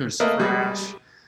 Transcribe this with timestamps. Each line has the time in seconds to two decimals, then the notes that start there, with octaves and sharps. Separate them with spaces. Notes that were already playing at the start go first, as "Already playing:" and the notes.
0.20 A3 A#3 A#4 B4 D#5 E5
0.40 G3 G#3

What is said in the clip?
Christopher Ash.